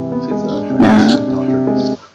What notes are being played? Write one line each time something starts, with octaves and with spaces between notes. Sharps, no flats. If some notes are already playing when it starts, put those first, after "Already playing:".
Already playing: C3 E3 E4
B3
G#3
D4
C3
D4
D4
C3
C3
G#3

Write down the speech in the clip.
黑色反正到这里对吧？